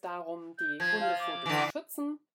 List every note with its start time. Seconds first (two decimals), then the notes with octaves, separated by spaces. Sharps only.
0.58 G6
0.80 F3 G#6
1.00 F5
1.20 D6
1.46 D3 E3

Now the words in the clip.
darum, die Hundepfote zu schützen.